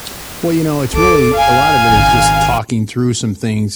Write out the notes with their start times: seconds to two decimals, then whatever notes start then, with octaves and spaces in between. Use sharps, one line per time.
0.93 F#1 D2 A4 D6
1.34 F5 G#5
1.89 G#1 C#3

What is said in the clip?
Well, you know, it's really a lot of it is just talking through some things